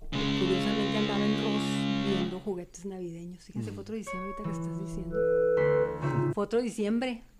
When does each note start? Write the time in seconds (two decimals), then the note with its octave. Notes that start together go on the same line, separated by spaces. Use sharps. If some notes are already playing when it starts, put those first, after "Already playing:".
0.13 C#3 G#3
4.06 C#5
4.44 E3
5.13 A4 B4
5.57 D2 C6 B6
6.02 C#3 C4 D#4 F4 E5